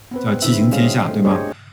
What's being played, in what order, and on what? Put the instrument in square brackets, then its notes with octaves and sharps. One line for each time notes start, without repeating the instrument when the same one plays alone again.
[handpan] B3 C4 B4
A#2 D3 C4 E4 E5
G3 G#3 C4 C#4 G#4 F5
A3
D4 G4 G#4 C5 C#5 D#5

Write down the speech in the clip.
叫《骑行天下》，对吗？